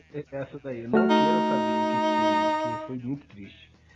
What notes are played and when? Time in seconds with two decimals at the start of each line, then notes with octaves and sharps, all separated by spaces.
0.93 A3 F#4 F6
1.10 D#4